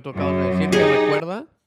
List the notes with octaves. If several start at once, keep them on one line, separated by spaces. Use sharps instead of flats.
F#2
D#4 G4 G#4